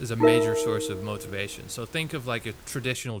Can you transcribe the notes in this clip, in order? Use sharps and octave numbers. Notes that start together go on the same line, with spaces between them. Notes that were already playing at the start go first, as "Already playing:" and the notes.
D#4 F4 A#4 E5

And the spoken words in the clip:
is a major source of motivation. So think of like a traditional